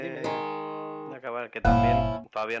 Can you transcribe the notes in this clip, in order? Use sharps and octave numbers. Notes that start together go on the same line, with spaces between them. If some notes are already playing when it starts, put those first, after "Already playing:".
D#3 G#3
G1 A#2 F3 A#3 C#4 E4 F5